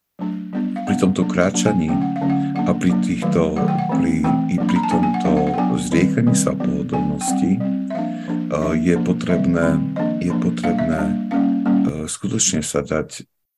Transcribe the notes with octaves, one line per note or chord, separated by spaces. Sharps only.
F#3 A3 D4
G3 B3 D4
F5
G3 B3 D4 F#5
F#3 A#3 D4
F#3 A#3 D4
G#5
D3 F#3 A3 C#4 G5
F#5
F5
D3 F#3 A3 C#4
F#5
F#3 A#3 D4 F#5
F#3 A#3 D4
D#3 F#3 A3 F5
D#3 F#3 A3 F#5
G5
F#5
E3 A3 C4
E3 A3 C4 G5
F#3 A#3 D4
B5
A#5
A5
F#3 A#3 D4 G#5
G#5
F#5
F#3 B3 D4 F5
F#5
F#5
G5
F#3 B3 D4 G#5
D#3 G3 C4
D#3 G3 C4
F#3 B3 D4
F#3 B3 D4 G#5
G5
G3 C4 F#5
G3 C4
E5
F3 A#3 D4 F5
F3 A#3 D4
F3 A#3 D4 E5
F3 A#3 D4
D#3 G3 C4 E5
D#3 G3 C4
F3 A#3 D4 D#5
F3 A#3 D4
G3 A#3 D4 F5
E5
F5
G3 A#3 D4
G3 A#3 C#4 F5
G3 A#3 C#4